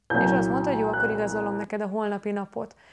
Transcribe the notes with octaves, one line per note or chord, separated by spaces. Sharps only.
C2 A#2 F#3 G6
F#6